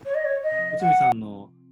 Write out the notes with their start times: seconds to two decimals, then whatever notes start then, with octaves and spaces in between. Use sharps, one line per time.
0.05 C#5
0.15 D#5
0.25 C#5
0.43 D#5
0.81 F#5